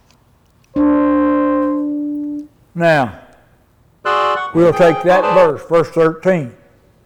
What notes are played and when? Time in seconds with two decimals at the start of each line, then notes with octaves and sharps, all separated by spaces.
0.76 D4 C5
4.06 F#4 G#4 D5 C6 E6 F#6
4.36 F#5 C#6
4.51 D#2 A2
4.72 G#4 G5
5.09 D#4 F#4 C5 G#5
5.22 G#4 B4 C5 D5 A5